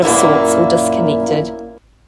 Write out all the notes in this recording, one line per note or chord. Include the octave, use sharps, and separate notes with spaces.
F#2 A#2 A#3 E4